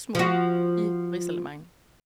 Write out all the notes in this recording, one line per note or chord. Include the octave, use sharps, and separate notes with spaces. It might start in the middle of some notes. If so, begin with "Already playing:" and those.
F3 F#4